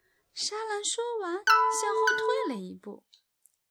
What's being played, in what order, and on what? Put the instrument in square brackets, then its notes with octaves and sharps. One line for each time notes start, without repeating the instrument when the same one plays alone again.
[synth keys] A4 B5 [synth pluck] E6 F#6
[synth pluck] F#6